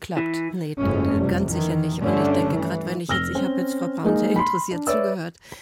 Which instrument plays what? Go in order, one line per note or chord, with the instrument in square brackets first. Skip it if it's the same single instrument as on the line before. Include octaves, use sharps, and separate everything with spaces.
[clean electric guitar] E3
[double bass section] F#1 F2 G#2 G#3 A3 C#4
F2 C3 G3
D#3 E3
G2 D3 A3 C#4
E3
[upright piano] F1 E6 F6 A#6 G7
C4 C#4
G#3 A#3 D#4 G#4
B5 C6
D4
B4 C#5 D5 E5 E6